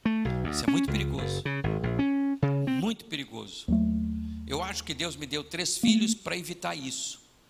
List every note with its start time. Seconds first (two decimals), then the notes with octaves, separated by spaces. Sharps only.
0.05 A3
0.25 B1
0.44 D2
0.68 C#4
0.88 C#2
1.18 F#1
1.45 C#3
1.64 G#1
1.83 A#1
1.99 C#4
2.42 C#3
2.67 C4
3.68 D#2 F#3 A3
5.83 A3 A#3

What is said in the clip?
Isso é muito perigoso. Muito perigoso. Eu acho que Deus me deu três filhos para evitar isso,